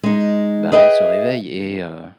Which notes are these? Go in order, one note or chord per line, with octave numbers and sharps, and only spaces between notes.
G#3 D#4
G#4 B4 D#5 E5 G5